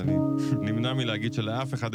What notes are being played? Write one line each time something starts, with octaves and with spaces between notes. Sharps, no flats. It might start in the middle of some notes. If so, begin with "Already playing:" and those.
C#3 D#4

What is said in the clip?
אני נמנע מלהגיד שלאף אחד